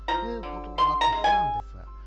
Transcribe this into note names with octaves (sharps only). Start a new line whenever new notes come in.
F3 A#5
D3
D3 C6
A#5
G#3
G#5